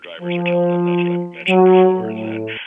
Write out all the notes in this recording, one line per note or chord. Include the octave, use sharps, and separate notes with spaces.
F3
F#3
A2